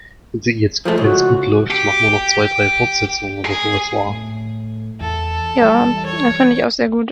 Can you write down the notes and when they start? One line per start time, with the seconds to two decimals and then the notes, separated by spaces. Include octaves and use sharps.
0.85 F3 G#3 A3
0.98 C#2 F#4
1.70 G4
3.45 G#4
4.08 A2
5.00 E2 A4
5.62 E3 G3
6.05 C#5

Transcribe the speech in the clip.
jetzt, wenn es gut läuft, machen wir noch zwei, drei Fortsetzungen oder so, das war. ja, das fand ich auch sehr gut.